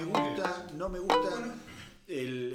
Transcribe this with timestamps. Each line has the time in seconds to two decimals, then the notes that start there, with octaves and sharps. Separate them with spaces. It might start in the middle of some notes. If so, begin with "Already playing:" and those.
0.15 D4 F4
0.45 F3
1.10 D#3 F#4 B4